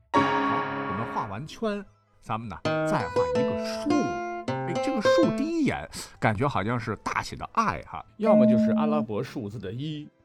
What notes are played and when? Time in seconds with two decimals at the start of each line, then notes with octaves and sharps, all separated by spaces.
0.14 G#1 C#3 C#5 A#5
2.65 D#3
3.00 B4
3.16 B4
3.35 A3
3.90 F4
4.48 C3
4.75 C4
5.05 C5
5.23 A3
8.26 A3 D#5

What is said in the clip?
好，我们画完圈，咱们呢再画一个竖。哎，这个竖第一眼感觉好像是大写的爱哈，要么就是阿拉伯数字的一，